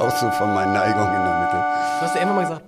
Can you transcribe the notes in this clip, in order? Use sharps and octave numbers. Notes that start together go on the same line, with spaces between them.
D4 F#5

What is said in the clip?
auch so von meinen Neigungen in der Mitte. Du hast ja irgendwann mal gesagt,